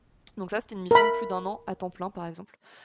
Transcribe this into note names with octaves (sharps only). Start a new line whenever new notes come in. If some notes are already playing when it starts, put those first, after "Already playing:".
A#4 B5